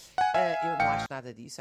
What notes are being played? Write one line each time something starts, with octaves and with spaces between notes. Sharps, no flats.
F#5 G#5
E5 F5 G#5
A1 F5 G5 C#7